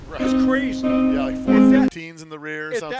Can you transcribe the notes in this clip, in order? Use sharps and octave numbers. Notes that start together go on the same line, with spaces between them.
C4 D#4
C4 D#4
G#3 C4